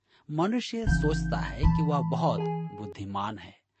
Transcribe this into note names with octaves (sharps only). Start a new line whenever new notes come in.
G#1 C#3 E3 G6
E3 A5 B5
G#4 G#5